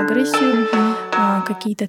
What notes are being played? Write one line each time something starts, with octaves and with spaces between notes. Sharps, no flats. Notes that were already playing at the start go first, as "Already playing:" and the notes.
Already playing: D3
A4
F#3
F#3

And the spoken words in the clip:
агрессию, uh-huh. а, какие-то